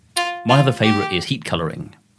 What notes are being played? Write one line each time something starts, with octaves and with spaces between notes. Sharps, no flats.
F4
F4
G4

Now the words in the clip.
my other favourite is heat colouring.